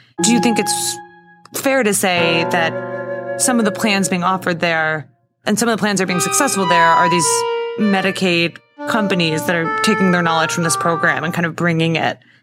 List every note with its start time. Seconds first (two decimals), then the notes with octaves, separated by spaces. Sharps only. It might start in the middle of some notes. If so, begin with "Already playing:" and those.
0.19 F3 G#5
2.17 B2 F3 G3 B4 C#5 F5
6.07 G4 D#6
6.61 B5
7.23 A#4
7.80 D5
8.78 D4
9.29 D4
9.64 A4
10.24 A#4
10.63 G4